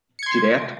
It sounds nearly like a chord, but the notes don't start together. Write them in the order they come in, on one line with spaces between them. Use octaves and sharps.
C#7 G#6 C6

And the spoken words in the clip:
direto